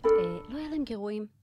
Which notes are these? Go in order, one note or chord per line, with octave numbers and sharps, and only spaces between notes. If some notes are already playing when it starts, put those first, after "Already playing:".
D4 A4 A#4 B5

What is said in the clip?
לא היה להם גירויים,